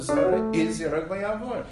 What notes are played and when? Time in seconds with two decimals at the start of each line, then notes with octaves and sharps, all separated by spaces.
0.09 D4
0.17 C#5
0.24 F#4
0.32 A3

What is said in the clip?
Zarah is Yerag Bayavor.